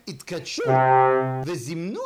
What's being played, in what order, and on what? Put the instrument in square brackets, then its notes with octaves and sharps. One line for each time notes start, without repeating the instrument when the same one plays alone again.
[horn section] C3